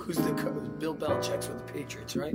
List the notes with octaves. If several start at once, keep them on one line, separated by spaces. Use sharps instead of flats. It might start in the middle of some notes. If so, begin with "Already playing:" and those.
D3 D#3 G#3 A#3 C4
A#1 F#4 B4 D5